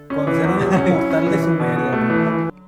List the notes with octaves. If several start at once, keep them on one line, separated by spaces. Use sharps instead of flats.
C#4
E3
E2
F#3
C#4
E4
C#4
E3
E3
B2
B2
A3
E3
E3